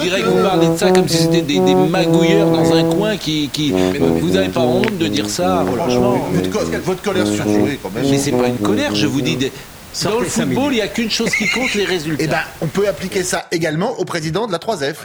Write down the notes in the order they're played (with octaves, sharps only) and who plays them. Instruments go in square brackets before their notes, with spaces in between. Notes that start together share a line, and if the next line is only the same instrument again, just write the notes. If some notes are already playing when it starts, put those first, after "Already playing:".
[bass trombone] F#3
E3
F#3
E3
F#3
E3
F#2
E2
F#2
B2
G#2
F#2
B2
F#2
E2
G#2
G#2
C#3
B2
G#2
G#2
B2